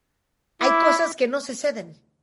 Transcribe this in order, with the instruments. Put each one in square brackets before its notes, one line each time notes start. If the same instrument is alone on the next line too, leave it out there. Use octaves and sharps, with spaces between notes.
[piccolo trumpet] E4 [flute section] C#5 D6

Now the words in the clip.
hay cosas que no se ceden,